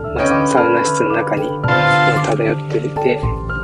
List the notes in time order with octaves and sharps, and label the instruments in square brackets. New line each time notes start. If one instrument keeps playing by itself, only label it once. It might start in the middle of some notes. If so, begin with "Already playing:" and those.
[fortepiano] C#4 D#5 G5 [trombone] B4
[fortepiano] B3 C5 [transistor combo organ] F4 A5 C6